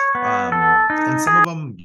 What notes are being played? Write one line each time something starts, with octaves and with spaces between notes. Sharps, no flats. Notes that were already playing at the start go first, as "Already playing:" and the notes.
Already playing: C#5
B3
A4
D#4
G#4